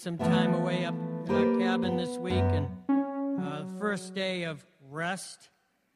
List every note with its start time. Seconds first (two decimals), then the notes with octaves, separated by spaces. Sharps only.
0.19 E3 F3 A3 B3 E5
1.29 A#3 G4 B4 C5 D5
1.83 B3
2.30 F#2 B3
2.89 C#4
3.38 F#3